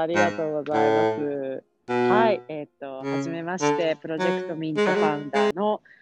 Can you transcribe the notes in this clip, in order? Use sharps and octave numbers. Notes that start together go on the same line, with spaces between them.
G#2
A2
B2
C#3
D3
F#3
G#3
F#3
G#3
G#3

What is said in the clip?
ありがとうございます。はい、えっ、と、はじめまして、プロジェクトミントファウンダーの